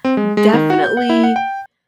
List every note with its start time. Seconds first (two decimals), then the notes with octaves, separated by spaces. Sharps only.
0.05 C4
0.17 G#3
0.37 G#3
0.53 D#3
0.70 F#4
0.84 G6
0.97 F#5
1.10 E4
1.24 F#5
1.36 G5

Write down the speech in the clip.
definitely